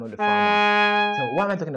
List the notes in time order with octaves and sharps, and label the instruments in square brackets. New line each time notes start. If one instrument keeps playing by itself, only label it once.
[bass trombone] G#3 [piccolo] G#5